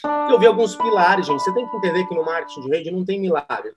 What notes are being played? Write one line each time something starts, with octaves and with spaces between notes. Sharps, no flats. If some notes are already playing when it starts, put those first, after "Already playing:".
D4
B5
B5